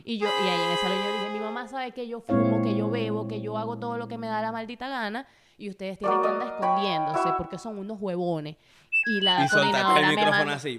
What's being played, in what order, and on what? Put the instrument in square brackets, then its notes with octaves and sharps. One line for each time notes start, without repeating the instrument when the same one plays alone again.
[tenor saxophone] G#4 [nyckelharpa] C5 B5
[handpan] A#2 G#3 C4 E4 C#5 F5
[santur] F#3 A#3 D5
D#5 F5
C#5 G5 B5
E4 F#4 E5
[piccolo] E7
G#6
F#7
G5
F#6
A#5
C6
A6
G#5
G#6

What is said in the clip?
Y yo y ahí en el salón yo dije, mi mamá sabe que yo fumo, que yo bebo, que yo hago todo lo que me da la maldita gana. Y ustedes tienen que andar escondiéndose porque son unos huevones. Y la y coordinadora el me así.